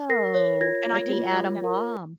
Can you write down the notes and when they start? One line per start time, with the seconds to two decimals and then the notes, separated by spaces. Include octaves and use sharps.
0.09 A#4 A#6 C7
0.35 C#5
0.61 F4 G#6 A#6
0.86 F4
1.13 F4
1.38 F4
1.64 A#4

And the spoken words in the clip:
oh, And I like the didn't know atom bomb.